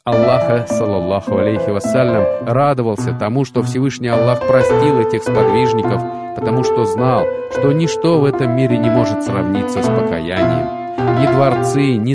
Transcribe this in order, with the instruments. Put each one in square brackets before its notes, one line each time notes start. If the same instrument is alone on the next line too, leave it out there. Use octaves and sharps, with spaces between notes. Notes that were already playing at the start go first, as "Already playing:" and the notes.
[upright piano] A2 D5
E5
D5
E3
A2 D5
E3
A2 C5
D5
C5
E3 B4
A2 E5
D5
E3 C5
D5
B2
B2
B2
B2 D5
C5
B4
B2 A4
B2 B4
A4
G4
A4
B2 F4
B2 A4
G4
A4
B2 B4
C5
B4
C5
B2 B4
A4
B2 G4
F4
E4
B2 D4
E4
D4
B2 D4
B3
B3
B2 A3
E4
B2 F4
B2 G4
F4
E4
F4
F4
B2 G4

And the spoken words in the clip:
Аллаха, салаллаху алейхи вассалям, радовался тому, что Всевышний Аллах простил этих сподвижников, потому что знал, что ничто в этом мире не может сравниться с покаянием. Ни дворцы, ни